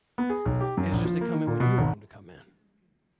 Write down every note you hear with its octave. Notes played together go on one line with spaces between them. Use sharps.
B3
G#4
B1
G4
F#2
A#1
F3
A#3
D#3
A#2
B2
G#1